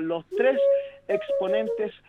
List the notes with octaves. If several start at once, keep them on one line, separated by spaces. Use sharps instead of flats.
F#4
G#4
C#5
D#5
C#5
C#5
A#4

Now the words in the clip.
Los tres exponentes